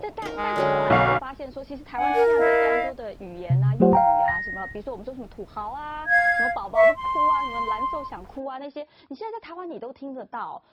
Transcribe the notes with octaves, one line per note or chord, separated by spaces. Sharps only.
D#4 A#4
G#3
D3 F#3 C#4
B1 F#4 F5
D4 F#5 G#5
A#4
E4 D#5 F5
C3
F#3 A3 F4 G4 C5 F#5
F5 G5 A#5
A#6
F5 G#6
E5 C#6
C6